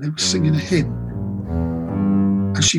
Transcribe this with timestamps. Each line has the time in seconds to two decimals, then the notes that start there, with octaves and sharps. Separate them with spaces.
0.18 F#2
0.70 A#1
1.07 G1
1.45 E2
1.88 G2
2.32 G2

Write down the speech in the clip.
they were singing a hymn. And she